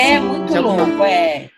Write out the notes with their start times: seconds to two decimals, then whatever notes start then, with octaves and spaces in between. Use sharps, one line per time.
0.03 C#4 E4
0.22 G4
0.40 F#3
0.60 A3
0.78 D4 E4
0.98 A4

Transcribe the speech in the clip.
É assim, muito louco, alguma... é.